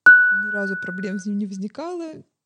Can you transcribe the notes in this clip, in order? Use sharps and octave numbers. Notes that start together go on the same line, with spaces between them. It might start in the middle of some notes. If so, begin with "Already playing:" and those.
F#6